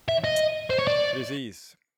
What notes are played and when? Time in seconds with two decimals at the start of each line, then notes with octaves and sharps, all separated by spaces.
0.09 E5
0.24 D#5
0.70 C5
0.79 C#5
0.87 D5